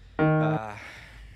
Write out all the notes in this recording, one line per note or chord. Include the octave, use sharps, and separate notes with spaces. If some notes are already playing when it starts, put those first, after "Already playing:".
D#3